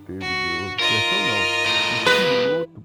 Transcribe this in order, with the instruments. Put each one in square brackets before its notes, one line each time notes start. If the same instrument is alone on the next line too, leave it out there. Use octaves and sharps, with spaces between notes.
[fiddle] F#4
[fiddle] F4 D#5 [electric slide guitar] A#4
[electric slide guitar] A2 A#4
[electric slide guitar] G3 A#3 B3 [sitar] B4